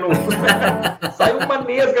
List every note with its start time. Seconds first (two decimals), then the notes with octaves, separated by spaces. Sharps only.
0.10 F#2 D3 F#3 A3
0.39 F#2 D3 F#3 A3
0.68 D3 F#3 A3